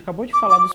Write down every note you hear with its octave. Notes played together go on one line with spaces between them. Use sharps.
D6
D6